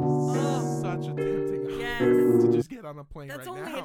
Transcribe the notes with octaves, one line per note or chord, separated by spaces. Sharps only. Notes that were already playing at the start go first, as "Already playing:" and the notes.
Already playing: B2 D3
A#3 E4 A#4 C#5 F#5
D4 G4 A#4
B2 D4 F#4 A#4
A#2